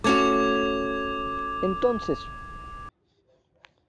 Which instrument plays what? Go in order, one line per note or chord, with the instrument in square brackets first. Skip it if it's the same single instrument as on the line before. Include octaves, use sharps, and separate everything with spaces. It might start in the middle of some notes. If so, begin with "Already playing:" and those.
[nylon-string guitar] A3 C#4 F#4 [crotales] D6 G#6 F7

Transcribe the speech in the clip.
Entonces,